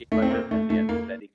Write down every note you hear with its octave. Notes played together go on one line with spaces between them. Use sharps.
A3
C4
A#3
A3
A3
A#3